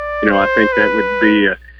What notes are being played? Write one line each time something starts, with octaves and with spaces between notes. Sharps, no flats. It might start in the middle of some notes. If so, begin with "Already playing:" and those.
Already playing: D5
C5
B4